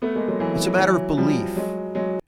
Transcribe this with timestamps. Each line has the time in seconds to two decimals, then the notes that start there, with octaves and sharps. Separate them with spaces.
0.02 A3 B3
0.15 G#3 A#3
0.28 F#3 G#3
0.40 E3 F#3
0.53 E3 F#3
0.66 E3 F#3
0.78 E3 F#3
1.17 F3 G3
1.56 F#3 G#3
1.95 F#3 G#3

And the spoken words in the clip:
It's a matter of belief.